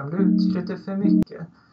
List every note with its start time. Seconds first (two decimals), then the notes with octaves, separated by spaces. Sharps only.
0.18 F#3 A3 D#4
1.01 F#3 A3 D#4